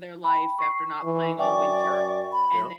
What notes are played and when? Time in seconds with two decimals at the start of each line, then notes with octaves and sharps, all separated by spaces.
0.24 G5 B5
0.59 C#6 C7
1.03 E3
1.39 F#2 D5 E5 G5 G#5 C#6 D6
2.32 B5